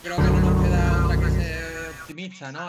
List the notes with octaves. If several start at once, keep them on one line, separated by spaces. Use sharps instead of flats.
B1 F#2 D3